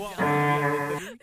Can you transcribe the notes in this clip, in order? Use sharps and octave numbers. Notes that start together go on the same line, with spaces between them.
D3